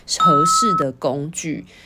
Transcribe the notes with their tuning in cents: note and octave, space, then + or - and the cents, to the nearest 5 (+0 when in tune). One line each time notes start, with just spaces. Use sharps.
E6 -30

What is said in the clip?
合适的工具。